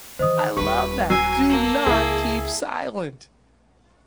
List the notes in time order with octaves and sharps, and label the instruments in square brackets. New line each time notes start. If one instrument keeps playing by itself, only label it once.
[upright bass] D#3 E3 [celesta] C5 D#5 D#6
[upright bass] D#1 E4 [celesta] G4 [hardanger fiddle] B4 [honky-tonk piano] C#6
[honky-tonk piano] F#3 [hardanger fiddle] G#5 [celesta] E6 C7
[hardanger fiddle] A#3 A4
[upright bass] C#2 [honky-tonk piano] E4 G#4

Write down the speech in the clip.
I love that. Do not keep silent.